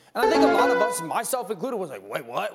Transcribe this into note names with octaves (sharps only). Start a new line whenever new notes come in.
A4
C#4
F4
B4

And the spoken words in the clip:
And I think a lot of us, myself included, was like, wait, what?